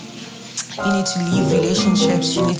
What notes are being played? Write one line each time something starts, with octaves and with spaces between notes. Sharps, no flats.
C#5 E5 F#5 C6 D#6 F6
F#2 D#3 G3 A#3 C4 F4
F4 A4 B4 C#5
G#2 A#3 D6 C7 D#7
E3 C4 A#4 B4
B2 F#3 F4 D5 B5 C#6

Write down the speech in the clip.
you need to leave relationships, you need